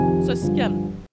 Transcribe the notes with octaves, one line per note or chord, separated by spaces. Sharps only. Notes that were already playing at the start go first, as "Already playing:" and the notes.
Already playing: F2 C3 D#3 G#5
G2 D3 F3